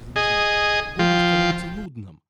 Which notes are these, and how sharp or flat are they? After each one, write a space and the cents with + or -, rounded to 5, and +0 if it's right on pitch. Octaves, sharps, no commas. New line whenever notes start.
G#4 +0 D#5 -5
F3 +0 G5 +0